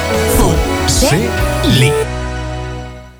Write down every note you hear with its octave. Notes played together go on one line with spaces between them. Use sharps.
A3 C#5
C#4 B4
E3 B4
C#4 F#4
C#4
E4
G3 F#4
D4
D4
F#4 A4